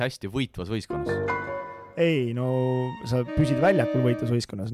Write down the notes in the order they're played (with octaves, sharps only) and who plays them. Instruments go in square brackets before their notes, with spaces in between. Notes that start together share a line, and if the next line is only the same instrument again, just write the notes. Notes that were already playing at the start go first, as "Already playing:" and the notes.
[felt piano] F4
G1 A#4 A6
B5 C#6 F#6 C7
C#5
[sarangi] A#5
[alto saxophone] D#4 [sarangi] D5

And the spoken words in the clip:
hästi võitvas võistkonnas ei no sa püsid väljakul võitlusvõistkonnas,